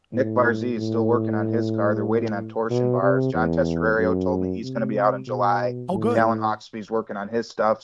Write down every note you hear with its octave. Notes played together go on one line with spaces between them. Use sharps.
A2
A2
B2
C3
E2
F#2
C3
B2
A2